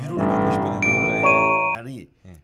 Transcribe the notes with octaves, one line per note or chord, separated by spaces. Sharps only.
A1 G2
A1 D7
C#5 A#5 D#7